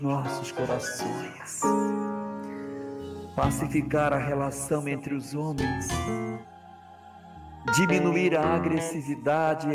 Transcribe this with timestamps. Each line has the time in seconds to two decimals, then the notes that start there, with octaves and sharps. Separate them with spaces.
0.25 F4 G4 A#4 C#5 E5 F5
0.56 D#2 D#3 D#4 B4 G5 G6
0.69 G4 A4 C5 C#5 D#5 G5
0.83 F#6 G#6
0.99 A#1 F#3 C#4 D#4 F#4 G#5
1.62 G#3 C#4 A4 A#5 D6
3.42 C2 A2 C#4
5.58 A1 F#2 A4 G5 G#5
5.89 B1 E2 F4 B5 D6
6.05 A#2 A3
7.68 A#4
7.89 D3
8.43 F2
8.77 E3